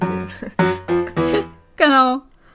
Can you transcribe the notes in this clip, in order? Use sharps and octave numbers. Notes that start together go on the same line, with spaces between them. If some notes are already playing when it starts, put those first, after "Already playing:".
F#2 F#3
F#2 F#3
F2 F3
E2 E3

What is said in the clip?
Film. genau.